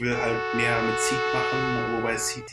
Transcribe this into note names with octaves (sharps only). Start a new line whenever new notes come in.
F#4 A4